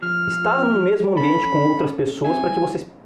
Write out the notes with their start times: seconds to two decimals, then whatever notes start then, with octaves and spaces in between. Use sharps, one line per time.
0.02 F3 F6
1.17 C#4 A4 B5
2.24 C4 F#4 E5 G#5
2.47 F#3 G3 E4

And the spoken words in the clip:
estar no mesmo ambiente com outras pessoas para que vocês